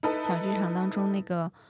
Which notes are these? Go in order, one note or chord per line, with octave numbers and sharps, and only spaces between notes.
D#4 E4 A4 B4